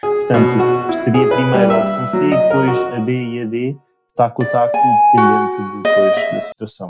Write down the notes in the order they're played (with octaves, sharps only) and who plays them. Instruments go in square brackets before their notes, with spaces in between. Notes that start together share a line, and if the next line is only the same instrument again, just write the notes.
[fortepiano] G#4
B2
F#4
E4
G#4
B4
G3
E5
F#3
D#5
A#4
F#4
[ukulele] D5
G#5
F#4
D#5
E5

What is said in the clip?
Portanto, estaria primeiro a opção C e depois a B e a D, taco a taco, dependente depois da situação.